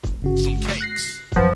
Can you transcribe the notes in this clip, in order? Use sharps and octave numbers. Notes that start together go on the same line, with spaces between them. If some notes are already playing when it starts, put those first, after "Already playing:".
G1 C#3 F#4
F#6 A#6 C7
F#2 F3 B4 F#5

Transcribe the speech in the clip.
Some cakes.